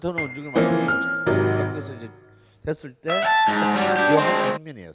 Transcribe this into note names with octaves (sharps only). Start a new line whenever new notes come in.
C7
E3 F3 A#3 C4 C#4
F6
G#1 C3 D#3 F#3
E5
F#5 A5
G#2
F#3 G3
D4 G4
G#3 C4